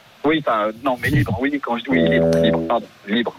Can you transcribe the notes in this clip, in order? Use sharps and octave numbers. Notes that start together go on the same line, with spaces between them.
E2